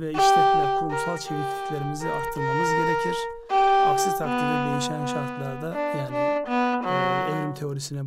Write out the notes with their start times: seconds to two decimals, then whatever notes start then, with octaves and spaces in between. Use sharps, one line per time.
0.15 G4
0.91 A#4
1.28 G4
2.01 A#4
2.38 A#4
3.51 G4
4.25 B3
4.99 B3
5.73 D4
6.10 D4
6.48 B3
6.84 F#3